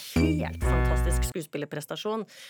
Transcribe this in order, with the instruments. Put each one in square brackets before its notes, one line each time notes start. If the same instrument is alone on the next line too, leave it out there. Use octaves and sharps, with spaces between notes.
[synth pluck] E2 D7
[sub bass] A#1 [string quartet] B2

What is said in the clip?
helt fantastisk skuespillerprestasjon.